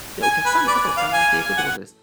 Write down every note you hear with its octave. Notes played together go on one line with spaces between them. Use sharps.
G#5
B4
D5
F5
G#5
F#5